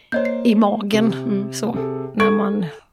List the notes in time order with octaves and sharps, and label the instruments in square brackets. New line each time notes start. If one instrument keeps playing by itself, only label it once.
[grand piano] A#3 C5 [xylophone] C#5 D#5 G6
[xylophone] C7
[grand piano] C3
C3 G#4 A4
[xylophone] A4 C#6 D7 [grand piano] G#6